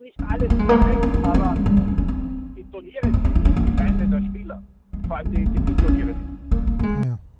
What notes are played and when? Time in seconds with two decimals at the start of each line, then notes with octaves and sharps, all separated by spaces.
0.19 C#4
0.30 C#4
0.40 C4
0.50 A#3
0.59 G#3
0.69 A#3
0.82 A#3
0.92 C4
1.03 C4
1.14 E4
1.24 C#4
1.34 C4
1.45 C4
1.56 G#3
1.66 G3
1.77 F3
1.88 C#4
1.98 C#4
2.08 C4
3.03 A#3
3.14 C4
3.25 C4
3.35 E4
3.45 C#4
3.57 A#3
3.67 A#3
3.77 G#3
3.88 G#3
3.99 G3
4.93 G#3
5.04 F3
5.25 G#3
5.35 G3
5.46 A#3
5.57 C4
5.67 C#4
5.78 E4
5.88 C#4
6.51 A#3
6.67 A#3
6.79 A#3
6.83 G#3